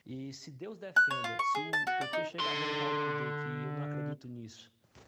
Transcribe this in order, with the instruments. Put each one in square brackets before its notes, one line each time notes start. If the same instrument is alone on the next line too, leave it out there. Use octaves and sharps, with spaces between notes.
[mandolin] F#6
C#5
F4
C#6
G#4
A5
F#4
D5
D#4
[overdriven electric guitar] D3 C6